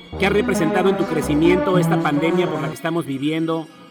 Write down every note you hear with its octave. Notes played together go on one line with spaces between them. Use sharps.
D#2
B3
G#3
G3
B3
C#2
D4
E3
F#3
D#3